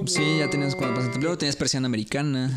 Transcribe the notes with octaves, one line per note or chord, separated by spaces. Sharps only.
D#3 F#3 G4 C7
G3 E4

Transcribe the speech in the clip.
güey. Sí, ya tenías cuando pasó el temblor, tenías persiana americana.